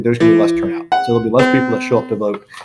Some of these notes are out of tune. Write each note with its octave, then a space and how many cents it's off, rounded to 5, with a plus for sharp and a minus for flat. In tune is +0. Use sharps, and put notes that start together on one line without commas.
E3 +35
F#5 +5
C4 -40